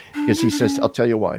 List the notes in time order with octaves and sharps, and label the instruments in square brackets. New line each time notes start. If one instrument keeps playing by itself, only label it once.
[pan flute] D4
E4
D4
C#4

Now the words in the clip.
Because he says, I'll tell you why.